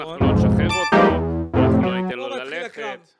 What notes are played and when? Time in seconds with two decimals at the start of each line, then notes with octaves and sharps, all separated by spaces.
0.20 B1 F2 G#2
0.69 A5 D6 D7
0.92 F3 G3 G#3 A#3 D#4 G4
1.10 E2
1.54 F2 A2 C3
1.83 F#3